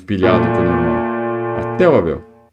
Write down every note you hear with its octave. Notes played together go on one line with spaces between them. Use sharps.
A#2 A3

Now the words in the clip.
pilhado que o normal. Até o Abel.